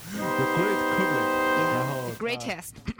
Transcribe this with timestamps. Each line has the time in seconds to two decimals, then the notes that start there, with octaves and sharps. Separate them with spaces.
0.18 G3 B3 D#4 C5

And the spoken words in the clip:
The Great Kubrick，然后 The Greatest，